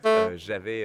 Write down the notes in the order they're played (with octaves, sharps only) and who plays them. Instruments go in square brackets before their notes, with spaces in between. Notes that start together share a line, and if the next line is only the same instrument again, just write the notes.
[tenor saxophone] A3